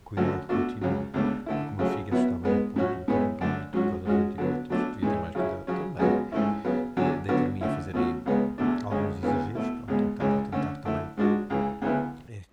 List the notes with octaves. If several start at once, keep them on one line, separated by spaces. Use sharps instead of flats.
F#2 D3 A3 C#4 F#4
B2 A3 D4 F#4
C#2 C#3 F#3
C#2 B2 A3 D4
D3 A3 E4
C#3 F#3 A3 C#4 F#4
B2 F#3 B3 E4
G#2 G#3 B3
A2 F#3 C#4 F#4
A2 E3 G#3 B3
F#2 D3 A3 D4
G#2 F#3 C#4 F#4
G#2 G#3 C#4 F#4
D3 F#3 B3
B2 F#3 A3 D4
A2 E3 G#3
C#3 F#3 C#4 E4
C#3 F#3 C#4
F#2 C#3 G#3 B3 F#4
G#2 E3 A3 C#4 E4
C#3 F#3 B3
E2 D3 F#3
D3 F#3 B3 D4 F#4
D3 A3 C#4 E4
B2 A3 C#4 F#4
C#2 C#3 G#3 B3
E2 B2 A3 D4
D2 C#3 G#3 C#4
D2 C#3 E3 B3
B2 A3 E4
C#2 B2 G#3
C#2 C#3 E3 G#3
D3 A3 C#4
D3 A3 E4
G#2 G#3 D4 F#4
C#2 C#3 E3
D2 C#3 E3 B3 E4